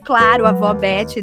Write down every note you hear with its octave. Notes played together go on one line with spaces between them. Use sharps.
D#2 B4
F#3
D#2
D#2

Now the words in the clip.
claro a avó Beth